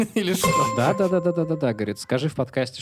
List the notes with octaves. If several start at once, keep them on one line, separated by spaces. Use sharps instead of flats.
C5 C6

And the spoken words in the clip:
Или что? Да, да, да, да, да, да, да, говорит, скажи в подкасте,